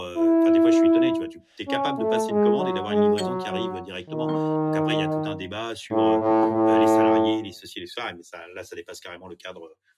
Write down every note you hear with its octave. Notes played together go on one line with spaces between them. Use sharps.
E4
C#4
A3
G#3
F#3
G#3
F#3
F#3
D#3
A2
A2
A2